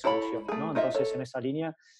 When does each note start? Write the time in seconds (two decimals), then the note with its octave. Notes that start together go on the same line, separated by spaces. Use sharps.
0.04 E4 A4 C#5 A5 B5
0.48 A3 G#4
0.75 D#4 F4 D#5 E5
0.94 A4 C#5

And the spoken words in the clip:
soluciones, ¿no? Entonces, en esa línea,